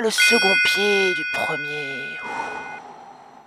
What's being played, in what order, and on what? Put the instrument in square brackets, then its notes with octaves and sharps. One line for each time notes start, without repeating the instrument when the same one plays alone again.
[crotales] F#6 C7 D#7